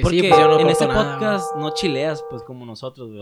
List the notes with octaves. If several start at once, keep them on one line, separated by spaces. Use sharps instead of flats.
A#4 B4 G5 D6